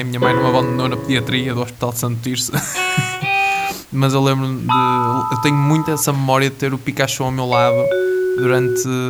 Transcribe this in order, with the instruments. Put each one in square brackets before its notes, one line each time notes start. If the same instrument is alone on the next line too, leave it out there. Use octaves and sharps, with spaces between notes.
[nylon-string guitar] E2 C#3 B4 C5
[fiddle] F#4
G4 D#6
[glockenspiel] A5 B5 D#6 E6
[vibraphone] C#5
F#4
F#4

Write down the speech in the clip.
A minha mãe não me abandonou na pediatria do Hospital de Santo Tirso. Mas eu lembro-me de. Eu tenho muito essa memória de ter o Pikachu ao meu lado durante